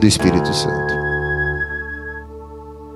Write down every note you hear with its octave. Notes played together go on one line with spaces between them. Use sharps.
D2 G#6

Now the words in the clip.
do Espírito Santo.